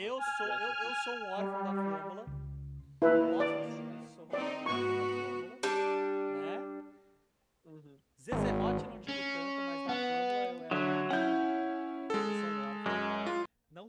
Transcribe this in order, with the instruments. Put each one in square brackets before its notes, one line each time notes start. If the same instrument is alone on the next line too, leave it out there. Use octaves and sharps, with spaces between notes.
[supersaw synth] G#5 F6
G3
[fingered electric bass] C#2
[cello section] D#3 A#3 [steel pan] E4 B4
[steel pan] D5
[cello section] C4 D#4 [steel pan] D5
[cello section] G#2 B3 F#4 [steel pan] C#6
[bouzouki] G3 D4
[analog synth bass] G#1
[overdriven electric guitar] C#4
[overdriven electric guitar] B3 [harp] F#5
[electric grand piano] D3 [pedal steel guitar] F#3 E5
[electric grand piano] C#4 E4 [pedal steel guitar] F#5 G6
[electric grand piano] G#3 A4
[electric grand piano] F#2 [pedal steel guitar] G#3
[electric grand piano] F4